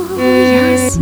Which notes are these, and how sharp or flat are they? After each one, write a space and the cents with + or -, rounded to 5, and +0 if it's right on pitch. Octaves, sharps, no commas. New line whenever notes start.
B3 +45